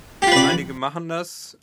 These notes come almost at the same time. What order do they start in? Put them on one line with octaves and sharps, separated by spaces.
G4 F4 B4 D5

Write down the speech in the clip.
Mhm. Einige machen das.